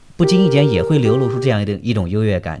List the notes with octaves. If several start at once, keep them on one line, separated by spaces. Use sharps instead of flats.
G4 A#4
G4